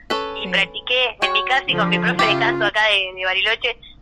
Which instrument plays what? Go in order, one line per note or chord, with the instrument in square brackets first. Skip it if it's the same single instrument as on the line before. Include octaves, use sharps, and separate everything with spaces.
[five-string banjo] C#4 A4 B4
F#4 C#5 G5
[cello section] D3 F3
[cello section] C#3 F4 [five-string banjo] G4 E5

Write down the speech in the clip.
y practiqué en mi casa y con mi profe de canto acá de, de Bariloche